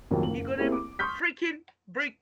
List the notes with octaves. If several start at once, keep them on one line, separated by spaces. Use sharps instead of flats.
A#1 F2 C3 D#3 F#3 A#3
F#1 A#3 F#7
A#3 C4 E4 G4 G#4 A#4
D6
C6 C#6 D#6 F6 G6 B6